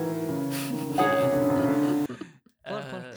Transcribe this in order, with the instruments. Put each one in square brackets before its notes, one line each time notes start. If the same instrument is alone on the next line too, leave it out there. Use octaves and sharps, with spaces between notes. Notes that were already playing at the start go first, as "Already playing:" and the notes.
Already playing: [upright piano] D#3 E3 [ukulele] F#4 A#4
[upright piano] C#3
D#3
C#3
D3
[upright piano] D#3 [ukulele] G#4 C#5 F#5
[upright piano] C#3
C3
D3
C#3
C3
C#3
D3